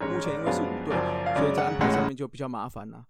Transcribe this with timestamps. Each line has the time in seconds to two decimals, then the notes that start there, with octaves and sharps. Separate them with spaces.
0.01 A1 G#2 G#3 C#4 C#5
0.24 D5
0.46 F#2 F3 G#3 B3 D4 F5
0.90 F#1 F#2 F3 D5
1.26 F5
1.35 F#2 C#3 G#3 C#4 D5
1.58 F#5
1.81 A1 A2 G#3 C#4 F#5
1.94 F#5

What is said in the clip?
目前因为是五队，所以在安排上面就比较麻烦了。